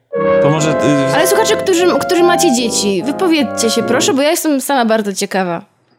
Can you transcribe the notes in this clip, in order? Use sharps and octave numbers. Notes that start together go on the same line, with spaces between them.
G2 E3 G3 A#4 C#5
G1 F2 C#3 F3 G#3 C5 E5
F2 C#3 E3
G1 G2 F3 G#3
G1 F2 E3 C#5 F5
E2 E3 G3 E5 G5
G#1 G2 G3
G#1 G#2 F3 G#3
G2 G3 C#5 F5
C2 A#2 G#3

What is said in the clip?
to może... y, Ale słuchacze, którzy, którzy macie dzieci, wypowiedzcie się proszę, bo ja jestem sama bardzo ciekawa.